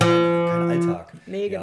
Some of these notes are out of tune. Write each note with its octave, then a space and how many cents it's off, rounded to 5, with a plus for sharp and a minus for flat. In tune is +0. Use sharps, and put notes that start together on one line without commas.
F3 -40